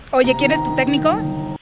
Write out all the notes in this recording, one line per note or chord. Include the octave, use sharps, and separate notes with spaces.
C3 A#5
D#3
A#5
D#3
D#3
D#3
G1
G1